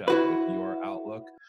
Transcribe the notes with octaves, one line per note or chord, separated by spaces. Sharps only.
E4 F#4 B4